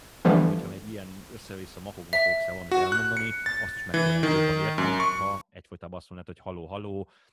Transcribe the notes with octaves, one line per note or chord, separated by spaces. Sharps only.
D3 E3 F3 G3 A3 B3
E5
F#4
F#6
C#7
A6
E3
D#3
F#2
C#6